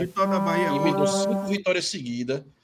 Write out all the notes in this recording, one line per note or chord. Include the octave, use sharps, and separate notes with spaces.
G3